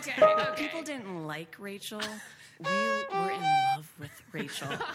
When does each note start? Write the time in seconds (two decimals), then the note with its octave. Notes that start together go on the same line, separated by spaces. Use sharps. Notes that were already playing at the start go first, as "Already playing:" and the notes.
0.22 D#5
2.65 C#5
3.11 G4
3.41 G5